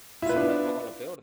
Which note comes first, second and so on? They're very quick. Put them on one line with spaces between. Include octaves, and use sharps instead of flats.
E4 F4 B4 B3 D4